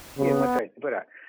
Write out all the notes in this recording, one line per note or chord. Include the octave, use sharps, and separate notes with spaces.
C#3 B3